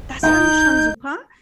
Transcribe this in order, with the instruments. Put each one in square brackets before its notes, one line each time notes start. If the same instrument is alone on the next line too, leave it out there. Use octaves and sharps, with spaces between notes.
[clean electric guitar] D#4 [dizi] G6